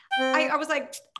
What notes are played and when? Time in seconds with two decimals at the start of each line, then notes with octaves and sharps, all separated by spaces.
0.12 G5
0.19 C4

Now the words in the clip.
i, I was like